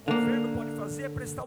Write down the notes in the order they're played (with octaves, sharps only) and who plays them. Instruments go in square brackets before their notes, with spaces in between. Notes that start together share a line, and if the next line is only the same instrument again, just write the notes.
[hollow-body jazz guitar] D3 A#3